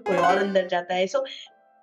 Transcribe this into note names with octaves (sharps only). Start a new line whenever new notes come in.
G#4
C#4
C5
F#5
G4